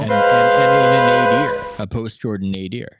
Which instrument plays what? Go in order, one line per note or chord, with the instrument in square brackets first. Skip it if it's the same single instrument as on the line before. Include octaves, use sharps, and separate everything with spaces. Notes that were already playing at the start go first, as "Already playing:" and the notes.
[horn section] G#3 C5 F5 [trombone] B4